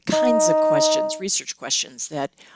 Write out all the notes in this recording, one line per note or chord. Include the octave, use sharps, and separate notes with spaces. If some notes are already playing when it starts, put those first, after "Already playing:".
D#4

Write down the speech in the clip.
kinds of questions, research questions that